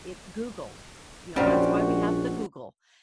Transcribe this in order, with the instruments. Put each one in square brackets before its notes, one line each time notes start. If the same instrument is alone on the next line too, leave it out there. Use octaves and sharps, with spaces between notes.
[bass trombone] A#1 [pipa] D#3 G3 [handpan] C#4 C5 [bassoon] F#4